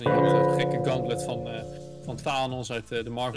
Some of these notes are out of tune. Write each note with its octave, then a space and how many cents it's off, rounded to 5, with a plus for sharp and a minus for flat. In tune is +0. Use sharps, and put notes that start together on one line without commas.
D3 -45 F3 +0 B4 +0